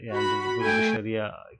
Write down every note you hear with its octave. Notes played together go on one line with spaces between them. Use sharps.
F#4 B5
A3 G5 G#5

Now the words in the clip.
Yani böyle dışarıya